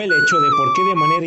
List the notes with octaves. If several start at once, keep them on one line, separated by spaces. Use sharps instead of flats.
F#6
E6
D6
C#6
C#6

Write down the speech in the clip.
el hecho de por qué de manera